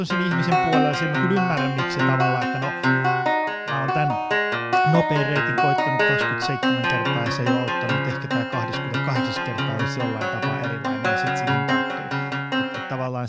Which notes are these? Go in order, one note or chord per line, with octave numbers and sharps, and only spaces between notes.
F3
C3
F#4
C4
F3
C3
F#4
C4
F3
C3
F#4
C4
F3
C3
F#4
D#4
G#3
A#2
F#4
D#4
G#3
A#2
F#4
D#4
G#3
A#2
F#4
D#4
G#3
A#2
F#4
C4
F3
C#3
C#3
C4
F3
C#3
C#3
C4
F3
C#3
C#3
C4
F3
C#3
C#3
C4
F#3
C#3
C#3
C4
F#3
C#3
C#3
C4
F#3
C#3
C#3
C4
F#3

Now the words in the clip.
on sen ihmisen puolella, siinä mä kyllä ymmärrän, miksi se tavallaan, että no mä oon tämän nopean reitin koittanut 27 kertaa ja se ei ole auttanut, mutta ehkä tämä 28 kertaa olisi jollain tapaa erilainen ja sitten siihen tarttuu. Että et tavallaan